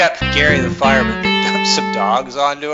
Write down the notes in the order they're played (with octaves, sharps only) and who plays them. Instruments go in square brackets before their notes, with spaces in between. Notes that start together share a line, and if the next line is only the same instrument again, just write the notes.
[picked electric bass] C2 [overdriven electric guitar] C4
[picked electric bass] B1 G2 F3
[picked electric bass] C2 A3 [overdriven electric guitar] F#3
[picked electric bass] G3 [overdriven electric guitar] A4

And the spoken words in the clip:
up Gary the fireman, then dump some dogs onto